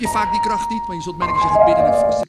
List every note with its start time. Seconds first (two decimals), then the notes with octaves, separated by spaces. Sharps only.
0.05 A#5
1.22 C6
1.41 G#5
1.55 D#5
1.61 F5
1.80 D5